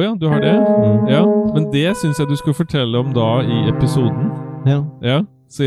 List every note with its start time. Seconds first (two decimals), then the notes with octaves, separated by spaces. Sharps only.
0.31 G#3 A3 G#5
1.89 B4
2.93 C3 D#3